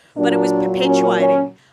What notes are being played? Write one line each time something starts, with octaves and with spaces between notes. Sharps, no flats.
A#2 F#3 D4
C#4
C#4